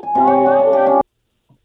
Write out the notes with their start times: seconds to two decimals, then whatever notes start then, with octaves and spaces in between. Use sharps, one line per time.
0.03 G#5
0.15 C3
0.27 C#5
0.46 D4
0.59 F5
0.73 G4
0.86 C#4